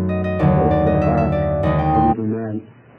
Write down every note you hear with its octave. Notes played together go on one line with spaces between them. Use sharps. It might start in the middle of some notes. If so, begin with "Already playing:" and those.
Already playing: F#2 D#3 F#3 A3
D#5
D#5
D#2 D3 F#3 D5
D5
D#5
E5
E5
D5
D#2 D#3 G#3 D#5
G5
C6